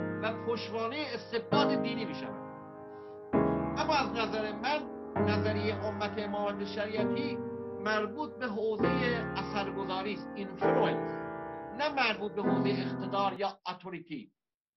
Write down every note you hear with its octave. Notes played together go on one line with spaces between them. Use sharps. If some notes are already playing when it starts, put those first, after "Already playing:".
Already playing: G#2 F3 A#3 D#4
D#3 G#3 C4 D#4
D#2 C#3 E3 G#3 C#4
G2 E3 G#3
B2 G3 A#3
D#2 C#3 F3
E3 A3 D4 G4 A#4
C3 F3 G#3 B3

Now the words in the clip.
و پشتوانه استبداد دینی می شود اما از نظر من نظریه امت امامت شریعتی مربوط به حوزه اثرگذاری است influence نه مربوط به حوزه اقتدار یا authority